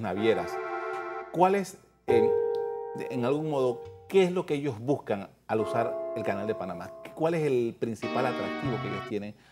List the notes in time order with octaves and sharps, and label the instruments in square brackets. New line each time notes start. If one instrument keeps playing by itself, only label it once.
[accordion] F4 F#4 A4 E5 F5 G5
[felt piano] G#4 A#4 G5
[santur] A3 C#4 F4 G#4
[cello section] A#3 [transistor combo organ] D#4 G4 D#5 [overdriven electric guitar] F#4
[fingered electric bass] C3 [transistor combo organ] E5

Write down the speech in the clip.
navieras. ¿Cuál es, en algún modo, qué es lo que ellos buscan al usar el canal de Panamá? ¿Cuál es el principal atractivo que ellos tienen